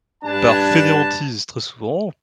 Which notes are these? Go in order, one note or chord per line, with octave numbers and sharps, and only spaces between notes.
G2 D4 B4 G#5 A5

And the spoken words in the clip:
par fainéantise très souvent.